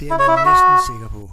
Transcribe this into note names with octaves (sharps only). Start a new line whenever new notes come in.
E4
C#5
E4
E5
F#4